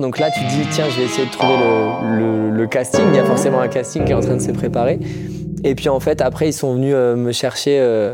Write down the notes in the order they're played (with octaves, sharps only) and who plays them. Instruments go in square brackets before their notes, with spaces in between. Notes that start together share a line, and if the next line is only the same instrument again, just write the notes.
[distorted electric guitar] F5
G#2
D#3
E4
G#3
[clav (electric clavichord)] F2 A2 G5
[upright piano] D3 G3 A#3 [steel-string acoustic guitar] C#5
[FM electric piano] B1 G2 D#3 F3 F#3